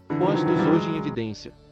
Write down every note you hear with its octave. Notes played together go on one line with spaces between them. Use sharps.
D3 E3
D#3 F3
E3 F#3
E3 F#3
F3 G3
F#3 G#3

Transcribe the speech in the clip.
postos hoje em evidência,